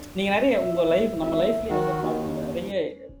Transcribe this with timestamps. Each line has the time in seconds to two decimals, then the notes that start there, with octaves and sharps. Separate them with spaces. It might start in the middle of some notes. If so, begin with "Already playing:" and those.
0.53 E5
1.21 G#1 E5
1.70 D#3 F#4
2.03 D#2 D#5